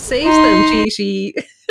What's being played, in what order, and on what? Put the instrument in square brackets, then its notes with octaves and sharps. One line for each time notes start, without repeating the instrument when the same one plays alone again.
[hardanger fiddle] D#4 C6